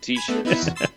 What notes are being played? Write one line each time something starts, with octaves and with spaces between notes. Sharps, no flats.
G#5 B5 G#6
A3 B3 D4 A4
B3 D#4 E4 B4 E5
E2 F#4
C6 E6 A6